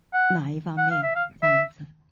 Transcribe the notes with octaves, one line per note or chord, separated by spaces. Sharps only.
F#5
F#5
F5
E5
F5
E5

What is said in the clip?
哪一方面？这样子，